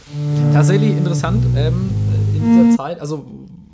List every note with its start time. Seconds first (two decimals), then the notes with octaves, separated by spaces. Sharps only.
0.10 D3
1.24 B1
1.79 G#1
2.43 A#3